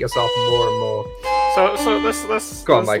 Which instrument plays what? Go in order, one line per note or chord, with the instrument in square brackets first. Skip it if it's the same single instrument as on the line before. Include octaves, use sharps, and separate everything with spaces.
[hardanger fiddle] B4 B5
C5 G#5
D4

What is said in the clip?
yourself more and more. So, so let's let's, Go on, let's Mike.